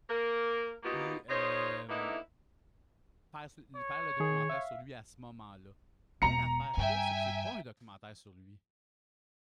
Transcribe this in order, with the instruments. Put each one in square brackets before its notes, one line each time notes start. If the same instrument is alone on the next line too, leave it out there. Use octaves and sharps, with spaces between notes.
[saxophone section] A#3 A#4
B2 A#3 B3 D#4 F4 G4
D#4 F4 G#4 C5 C#5
D3 A#3 B3 D#4 E4
[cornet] C#5
[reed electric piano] D#3 G#4
E5 F5
[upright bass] E1 B3 [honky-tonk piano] A#5 C#7
[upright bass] G2 [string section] E5 G5 G#5